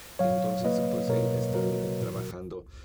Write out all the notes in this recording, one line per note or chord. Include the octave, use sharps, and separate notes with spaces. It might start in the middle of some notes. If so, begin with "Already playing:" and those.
F#3 C#5 F5
A#3 B4 D#5
B2 A#4 C#5
F#3 F#4 A#4
A#2